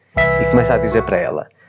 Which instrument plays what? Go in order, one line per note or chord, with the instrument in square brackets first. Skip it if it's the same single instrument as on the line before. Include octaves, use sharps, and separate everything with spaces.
[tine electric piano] C2 E5 B6 [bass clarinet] E3
[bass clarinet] F#4